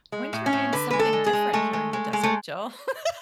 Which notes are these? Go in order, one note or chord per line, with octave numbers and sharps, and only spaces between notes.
G#3
A2
C#4
A2
D3 B4
G#3 B4
A4
G#3
G#4
G#3
G#3 A3
G#3
G#3
G#3
A3